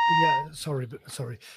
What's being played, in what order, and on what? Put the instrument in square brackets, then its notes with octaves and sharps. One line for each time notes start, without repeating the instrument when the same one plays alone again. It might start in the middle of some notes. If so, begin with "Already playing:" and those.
Already playing: [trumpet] A#5